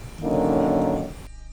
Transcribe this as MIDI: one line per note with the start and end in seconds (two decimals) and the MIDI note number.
0.23 1.07 50
0.23 1.07 51
0.23 1.07 54
0.23 1.07 58
0.23 1.07 61
0.23 1.07 63